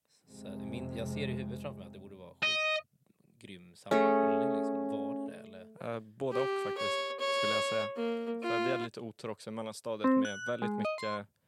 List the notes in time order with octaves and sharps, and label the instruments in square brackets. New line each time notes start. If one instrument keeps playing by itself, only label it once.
[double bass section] F2 C3 G#3
[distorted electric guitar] D#5
[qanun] A3 G#4 [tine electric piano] C#4
[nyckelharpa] G4
C#5
C#5
A#3
F4
[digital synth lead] C4
F#6
G#3
D#5
C6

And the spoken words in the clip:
Så min, jag ser i huvudet framför mig att det borde vara sjukt grym sammanhållning liksom. Var det det eller? Eh, både och faktiskt, skulle jag säga. För vi hade lite otur också i mellanstadiet med väldigt mycket,